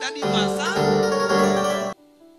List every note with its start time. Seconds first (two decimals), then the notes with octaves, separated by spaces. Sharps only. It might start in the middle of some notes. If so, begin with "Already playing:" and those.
Already playing: A4
0.22 D2 D3 G3
0.65 A#4
0.76 D2 D3 G3 A4
1.03 A#4
1.12 C#5
1.20 A#4
1.29 D2 D3 G3 C#5
1.38 E5
1.44 D5
1.57 G5
1.64 D5
1.70 E5